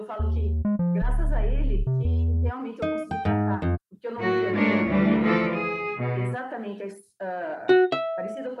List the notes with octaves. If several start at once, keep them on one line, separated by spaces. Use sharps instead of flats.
D#2
G#3
F3
D1
C3
E2
D#4
G5
G#2
F2
A2 F#3 F#4
G#2 G#3 A3 D4 A#4 C#5
D2 E3 G3 A3 D4
E3 F3 A4 D5
G#4
B2
F#4
E5